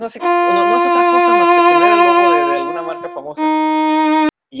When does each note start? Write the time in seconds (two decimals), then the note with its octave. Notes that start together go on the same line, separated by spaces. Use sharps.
0.21 F4
3.38 D#4